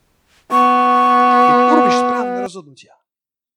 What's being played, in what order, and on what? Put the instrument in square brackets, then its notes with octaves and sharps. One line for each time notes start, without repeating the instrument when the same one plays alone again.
[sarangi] B3 [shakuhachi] C#6